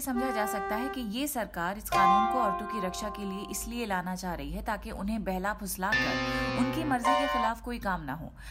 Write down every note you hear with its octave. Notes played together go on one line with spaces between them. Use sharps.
G4
F4 G4
B2 C4 A6
D5 F#5 A#5 C6